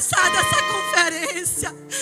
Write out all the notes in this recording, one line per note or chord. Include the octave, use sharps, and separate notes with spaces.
D#5 C6